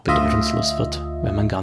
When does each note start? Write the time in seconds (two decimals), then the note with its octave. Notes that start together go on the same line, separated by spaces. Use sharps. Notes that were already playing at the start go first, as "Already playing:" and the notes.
0.08 D2 F4 D#5 E5